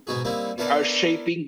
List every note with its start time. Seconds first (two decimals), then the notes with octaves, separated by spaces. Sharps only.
0.07 G#2 B2 D#4 F#4 G#4
0.25 G3 A#3 C4 D#4 E4
0.58 B3 D4 E4 A#4 D5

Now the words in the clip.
are shaping